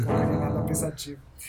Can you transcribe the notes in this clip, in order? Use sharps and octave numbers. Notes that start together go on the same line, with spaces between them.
E2 G#2 D3 A3 B3